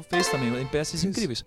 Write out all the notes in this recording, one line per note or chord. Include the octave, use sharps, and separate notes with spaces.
F4
C5
A4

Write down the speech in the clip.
fez também. NPS incríveis.